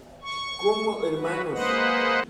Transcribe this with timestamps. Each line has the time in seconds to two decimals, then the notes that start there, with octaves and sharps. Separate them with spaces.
0.21 C#6
1.16 F#3 F#4 B4
1.52 G#3 A#3 B4 C5 D#5 F#5